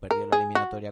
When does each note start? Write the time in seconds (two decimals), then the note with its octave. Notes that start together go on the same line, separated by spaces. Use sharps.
0.11 A#4
0.32 G#4
0.55 F#4